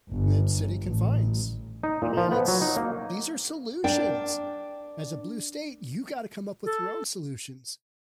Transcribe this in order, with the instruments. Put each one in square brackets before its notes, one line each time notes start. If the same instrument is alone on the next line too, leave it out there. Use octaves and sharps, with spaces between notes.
[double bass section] G1
A1
[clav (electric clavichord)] D#4
A#2
F3
B3
F#3
D#4
A#3
[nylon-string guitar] D4 A#4 G5
[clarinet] A4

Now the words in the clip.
the city confines. I mean, it's these are solutions. As a blue state, you got to come up with your own solutions.